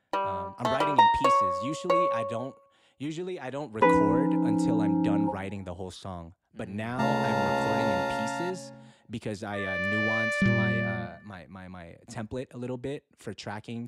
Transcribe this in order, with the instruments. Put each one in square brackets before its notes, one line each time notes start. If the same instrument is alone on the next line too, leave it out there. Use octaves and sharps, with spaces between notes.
[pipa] G3
A3
G3
A#5
C#5
C#5
[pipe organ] F3 C#4 D#4 [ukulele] B4
[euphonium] C#2 [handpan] C3 A3 [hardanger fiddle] C#4 [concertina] F5 A5 A#5
[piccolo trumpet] D5
[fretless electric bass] A#2 G3